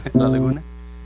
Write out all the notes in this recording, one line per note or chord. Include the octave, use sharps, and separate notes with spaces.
C3